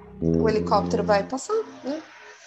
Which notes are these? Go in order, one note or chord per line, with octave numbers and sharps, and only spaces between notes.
E2
F2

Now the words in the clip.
O helicóptero vai passar, né?